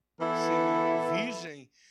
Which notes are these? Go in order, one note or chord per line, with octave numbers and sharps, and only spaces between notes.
E3 B3 E4 A4